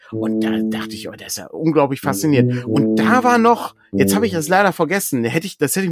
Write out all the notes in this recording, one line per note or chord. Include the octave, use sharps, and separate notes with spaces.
A2
G2
B2
A2
G2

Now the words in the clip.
Und da dachte ich, oh, das ist ja unglaublich faszinierend. Und da war noch, jetzt habe ich es leider vergessen, hätte ich, das hätte ich